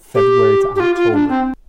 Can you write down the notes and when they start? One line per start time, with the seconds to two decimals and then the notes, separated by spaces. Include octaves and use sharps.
0.15 G4
0.76 G4
0.80 F4
0.97 F4
1.13 D4
1.29 C4